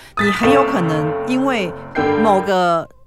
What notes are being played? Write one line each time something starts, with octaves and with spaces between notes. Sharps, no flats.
D#6 A6 B6
F#1 C4 A4 F5 C#6 E7
G2 D3 A#3 G5 G6 C7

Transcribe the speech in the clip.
你很有可能因为某个